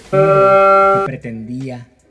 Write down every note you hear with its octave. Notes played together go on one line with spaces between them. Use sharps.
G3